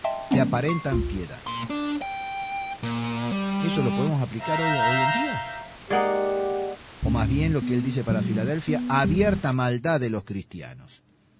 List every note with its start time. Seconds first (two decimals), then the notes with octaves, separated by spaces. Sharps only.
0.04 D#5 E5 G5 A5 C6
0.31 D#3 F3 G3 A3 B3 C#4
0.69 C#6 C7
0.92 A1 D2 F4
1.47 A#2 C6
1.70 D4
2.02 G5
2.83 A#2
3.32 G3
4.42 E5 F5 A#5 G6
5.90 G#3 A#3 D#4 G4 D5 F#5
7.02 C#2 G#2 C#4
7.62 B3
8.09 A#2 F#3 G#3
8.68 B3
9.04 D1 E2 G3